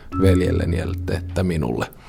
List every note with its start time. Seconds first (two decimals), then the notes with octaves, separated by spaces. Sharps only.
0.12 F2 C#4 E6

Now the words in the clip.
veljelleni että minulle.